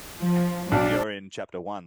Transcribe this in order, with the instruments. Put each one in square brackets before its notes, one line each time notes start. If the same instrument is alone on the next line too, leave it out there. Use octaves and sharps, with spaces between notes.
[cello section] F3
[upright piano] B1 [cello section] D4